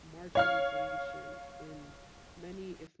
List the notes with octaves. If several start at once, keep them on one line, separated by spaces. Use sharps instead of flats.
C#5 F5 F6